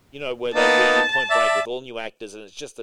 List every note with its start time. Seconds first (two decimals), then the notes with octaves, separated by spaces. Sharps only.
0.54 A#3 B3 D#4 A5
1.31 D5 E5